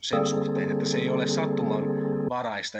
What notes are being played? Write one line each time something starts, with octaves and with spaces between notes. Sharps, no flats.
D3 G3 A#3 C4 G#4 A4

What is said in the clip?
sen suhteen, että se ei ole sattuman varaista,